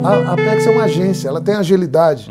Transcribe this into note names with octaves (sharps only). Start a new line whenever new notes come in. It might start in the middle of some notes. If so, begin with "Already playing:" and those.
Already playing: C#3 E3 B3
B4
A4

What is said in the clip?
A Apex é uma agência, ela tem agilidade.